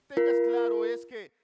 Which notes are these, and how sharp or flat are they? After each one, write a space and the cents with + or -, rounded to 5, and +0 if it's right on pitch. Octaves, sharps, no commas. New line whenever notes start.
F4 -25 A#4 +20